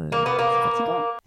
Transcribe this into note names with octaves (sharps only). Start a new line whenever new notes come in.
A#3
B3
A#3